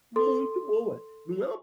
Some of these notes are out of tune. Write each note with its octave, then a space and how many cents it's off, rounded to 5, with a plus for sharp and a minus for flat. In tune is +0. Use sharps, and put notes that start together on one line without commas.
A4 +5 C6 +0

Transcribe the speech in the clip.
muito boa. Não é uma